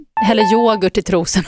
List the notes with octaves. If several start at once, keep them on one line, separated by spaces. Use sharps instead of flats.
A5
C5
A5